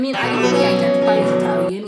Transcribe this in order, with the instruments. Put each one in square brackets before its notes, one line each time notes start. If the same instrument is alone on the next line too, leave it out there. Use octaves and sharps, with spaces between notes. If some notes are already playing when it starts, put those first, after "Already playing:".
[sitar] G3
[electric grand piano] B2 [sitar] A3
[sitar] A3
[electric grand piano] F#3 [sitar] B3
[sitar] C#4
[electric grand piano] B2
B2
[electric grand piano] F#3 [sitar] C#4
[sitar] E3
[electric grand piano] B2
[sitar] D3
[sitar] A2 [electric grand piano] F#3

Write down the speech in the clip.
mean, I don't really identify as Italian,